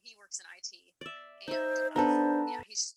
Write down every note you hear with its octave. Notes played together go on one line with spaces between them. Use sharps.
D5 E5
D#4 C5 E5
B3 D4 A4 B4 C5 A5 A#5